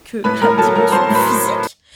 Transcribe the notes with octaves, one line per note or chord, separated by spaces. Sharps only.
A2 B4 B5
A2 A#4 A#5
F#3 A4 A5
F#3 A#4 A#5
F#3 C5 C6
A2
B4 B5